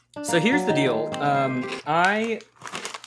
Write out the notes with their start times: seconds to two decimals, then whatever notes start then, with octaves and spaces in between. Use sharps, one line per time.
0.16 D4
0.28 A#3
0.52 F#3
0.69 D#3
0.86 G#3
1.12 C4
1.34 C5
1.49 G4
1.63 G4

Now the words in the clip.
So here's the deal. Um, I